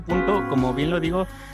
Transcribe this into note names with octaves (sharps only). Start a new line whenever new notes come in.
B3 C#4 F4 F#4 G#4 B4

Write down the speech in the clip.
punto, como bien lo digo,